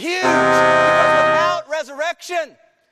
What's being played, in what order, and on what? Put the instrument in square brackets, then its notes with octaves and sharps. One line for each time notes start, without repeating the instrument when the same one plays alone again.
[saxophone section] E2 C3 [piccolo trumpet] D#5